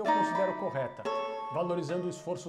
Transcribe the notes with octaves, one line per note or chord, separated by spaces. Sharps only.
D#4 F4 D5 E5
B5
A4 C#5
D#5